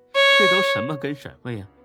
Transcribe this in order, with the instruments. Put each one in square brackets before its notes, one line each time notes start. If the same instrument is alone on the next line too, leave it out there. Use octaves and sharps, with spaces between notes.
[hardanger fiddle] C#5